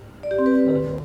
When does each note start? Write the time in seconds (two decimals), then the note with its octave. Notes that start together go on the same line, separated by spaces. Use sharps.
0.23 D5
0.31 G4
0.38 C4
0.46 B4